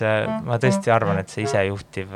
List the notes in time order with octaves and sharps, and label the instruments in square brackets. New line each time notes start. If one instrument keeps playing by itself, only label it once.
[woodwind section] A3
G3
E3
C#3